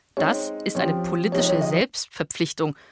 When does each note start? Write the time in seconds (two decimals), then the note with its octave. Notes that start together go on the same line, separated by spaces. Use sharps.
0.17 G#3 C4 D#4 C#5
0.75 F3 C4 G4 C#5
1.32 C3 F3 G#3 D#4 G4 C#5
1.47 C#5
1.62 D#5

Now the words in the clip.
das ist eine politische Selbstverpflichtung,